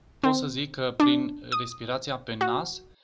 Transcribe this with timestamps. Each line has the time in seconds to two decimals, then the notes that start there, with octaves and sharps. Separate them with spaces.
0.23 C4
1.00 D4
1.52 D#6
2.41 F#4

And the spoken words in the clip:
pot să zic că prin respirația pe nas